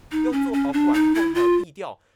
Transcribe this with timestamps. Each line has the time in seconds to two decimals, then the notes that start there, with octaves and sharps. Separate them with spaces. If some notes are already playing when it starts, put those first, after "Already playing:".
0.12 D#4
0.32 C#4
0.53 C#4
0.73 D4
0.94 D#4
1.15 E4
1.35 F4